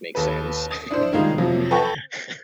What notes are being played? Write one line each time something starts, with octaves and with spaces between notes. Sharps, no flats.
D#2 A4 B4
D#6
D4 E4 C5
D#3 G3 G#3 D#4 F4
F2 C3 F3 F#3
A4 B4 F#5 G5 A5 C#6